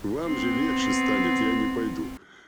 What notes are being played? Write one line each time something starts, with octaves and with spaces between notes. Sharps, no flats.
B3 C4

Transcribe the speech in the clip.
Вам же легче станет, я не пойду.